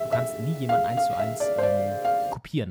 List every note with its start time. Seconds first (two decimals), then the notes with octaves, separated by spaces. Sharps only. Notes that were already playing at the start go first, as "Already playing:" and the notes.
Already playing: E5
0.12 E5
0.69 F5
0.97 F5
1.19 E5
1.40 D5
1.58 C5
1.63 D5
2.05 F5